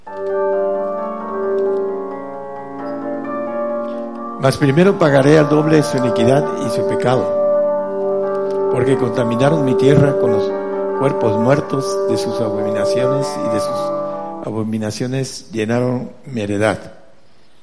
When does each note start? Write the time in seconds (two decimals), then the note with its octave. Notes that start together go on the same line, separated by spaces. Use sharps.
0.07 G2 A5
0.29 D4 G5
0.52 F3 F5
0.74 A3 D5
0.98 A3 C#5
1.20 G2 A#4
1.33 G4
1.43 C#3 F4
1.65 C#4
1.88 C#3
2.11 C#3
2.34 C#3
2.56 C#3
2.79 A#2 E4
3.01 A#2 F4
3.24 A#2 D5
3.47 C#4 C#5
3.69 C#4
3.93 A#2
4.15 A#3
4.37 A#3
4.60 C#4
4.83 F3 E5
4.99 A#4
5.05 C#4 C#5
5.28 F3 D5
5.51 A#2 E5
5.67 G5
5.73 D4 F5
5.96 G3 E5
6.19 A#2 F5
6.41 D4
6.64 G3
6.87 D4
7.10 D3
7.32 D3
7.55 D4
7.77 G3
8.00 D3
8.11 A4
8.23 C#4 G4
8.45 G2
8.57 A4
8.68 C#4
8.91 D3 A#4
9.14 A3
9.36 G2
9.59 G2
9.82 G2
10.04 G3
10.27 C#4 C#5
10.49 G3 A#4
10.72 G3 A4
10.89 G4
10.95 D4 A4
11.18 D4 A#4
11.40 D4 C#5
11.63 G3 D5
11.86 G3
12.08 E3
12.31 G3
12.53 D3
12.76 G3
12.99 D4 E5
13.22 D3
13.44 D3
13.67 E3
13.90 E3
14.12 E3